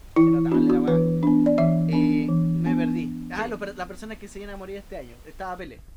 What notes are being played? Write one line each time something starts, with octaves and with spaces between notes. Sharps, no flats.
E3 E4
B3 D4 F#4
F#4
E3 B4
B3 D4
D5
E3 E5
B3 D4
E3
B3 D4